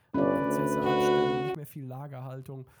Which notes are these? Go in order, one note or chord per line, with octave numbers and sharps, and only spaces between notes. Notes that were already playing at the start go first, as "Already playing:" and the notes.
G1 C#4 B4 D5
D2
F#4